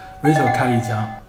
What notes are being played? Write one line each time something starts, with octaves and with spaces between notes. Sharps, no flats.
G5
D#5
F#5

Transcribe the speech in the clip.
，Rachel 开了一枪